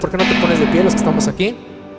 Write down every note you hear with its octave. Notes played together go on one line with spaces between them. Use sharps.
G#2 B2